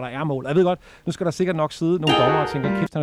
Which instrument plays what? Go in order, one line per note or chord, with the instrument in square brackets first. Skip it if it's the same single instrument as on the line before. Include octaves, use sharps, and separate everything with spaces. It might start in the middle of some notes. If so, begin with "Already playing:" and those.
[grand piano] D#4 G#4 A4 [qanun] G5 A#5
[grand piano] F#4 G#4 A4
A#4
G3 F4